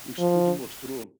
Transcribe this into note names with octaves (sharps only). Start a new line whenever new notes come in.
F3